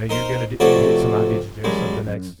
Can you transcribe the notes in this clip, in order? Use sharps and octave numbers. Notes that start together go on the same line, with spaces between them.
D#4 A#4 C5
F2 C3 A3 F#4 C#5 D5
F#2 G3 G#3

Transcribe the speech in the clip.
know you're gonna d- hit some IBJJFs over the next